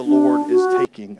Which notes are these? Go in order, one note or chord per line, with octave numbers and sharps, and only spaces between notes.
D4
F#4